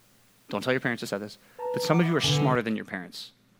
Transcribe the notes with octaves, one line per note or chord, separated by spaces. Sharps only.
B4 A5 A#5
F#5 A#5 D6
E5 B5 D6
D3 B3 A4 G#5
G3 G#3 A4